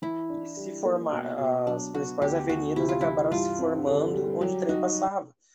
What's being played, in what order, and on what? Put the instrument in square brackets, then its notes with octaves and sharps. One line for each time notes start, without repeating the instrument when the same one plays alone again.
[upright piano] E3 [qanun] E4
[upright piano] D4
G3
A#3
B2
B2
[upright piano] F#3 [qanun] D4
[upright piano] B3 [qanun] F#4
[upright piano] D2 [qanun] G4
[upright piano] D2 [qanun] F#4
[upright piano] C3 [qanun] E4
[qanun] F4
[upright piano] E3 [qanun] E4
[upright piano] G2 [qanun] F4
[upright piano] C4
D3
G3
[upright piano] F#3 [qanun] G4
[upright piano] D#4 [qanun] F#4